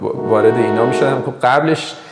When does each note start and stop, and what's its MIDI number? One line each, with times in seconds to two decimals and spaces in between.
0.15 1.38 56
0.15 1.38 57
0.15 1.38 63
0.15 1.38 66
0.15 1.38 70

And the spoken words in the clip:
وارد اینا می شدن خب قبلش